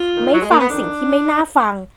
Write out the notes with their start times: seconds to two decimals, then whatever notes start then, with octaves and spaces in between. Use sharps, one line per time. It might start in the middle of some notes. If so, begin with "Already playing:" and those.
Already playing: F4
0.13 F2 D#3
0.33 F#3
0.42 G#3
0.51 A#3
0.60 B3
0.69 F2 D#3 D4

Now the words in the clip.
ไม่ฟังสิ่งที่ไม่น่าฟัง